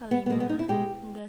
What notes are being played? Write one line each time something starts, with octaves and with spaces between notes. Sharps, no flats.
B3
B3
B2 G#3 A#3
B3
D#4
E4
B2 G#3 G4